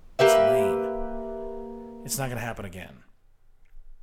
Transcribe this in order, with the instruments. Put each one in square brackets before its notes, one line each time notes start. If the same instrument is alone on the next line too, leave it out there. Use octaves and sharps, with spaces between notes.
[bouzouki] A#3 G4 B4 E5